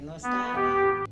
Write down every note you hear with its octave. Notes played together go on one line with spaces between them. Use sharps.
B3
G4